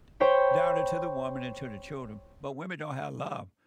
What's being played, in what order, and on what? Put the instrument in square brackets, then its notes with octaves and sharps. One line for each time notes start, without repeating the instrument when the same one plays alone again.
[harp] C5 C#5 G5 B5